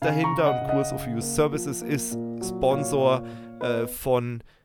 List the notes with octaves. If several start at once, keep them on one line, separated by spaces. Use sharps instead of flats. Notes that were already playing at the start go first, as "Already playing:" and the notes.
C#3 F5 G#5
A#5 C#6
C#3
D#5 F#5
C#3
D#5 F#5
C#3
A#3
F3
A#3
A#2
F#3
A#2 C#5 F5
A#2
A#2
B3 B4 D#5